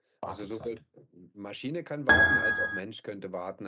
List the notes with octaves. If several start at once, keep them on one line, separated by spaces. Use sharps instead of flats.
G#6